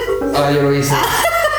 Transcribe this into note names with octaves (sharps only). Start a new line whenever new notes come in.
G4 A4 B4
C#4 D4 A#4 C#5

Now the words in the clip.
Ah, yo lo hice.